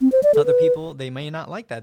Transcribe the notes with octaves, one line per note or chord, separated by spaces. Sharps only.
C4
C5
D5
A4
B4